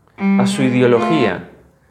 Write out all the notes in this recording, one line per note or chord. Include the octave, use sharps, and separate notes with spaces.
G3
G#3
A3 F4